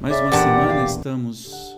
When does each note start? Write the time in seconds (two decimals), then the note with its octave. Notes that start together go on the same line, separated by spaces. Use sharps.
0.10 C#3 D5 E5
0.32 E2 A#2 D4 G4 F#5
0.69 F5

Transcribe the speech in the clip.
mais uma semana estamos